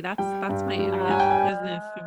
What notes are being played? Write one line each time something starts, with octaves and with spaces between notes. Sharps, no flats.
G3 G5
G2
G3
G3 G#5
G5
G#5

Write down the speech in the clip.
That's that's my international uh, business.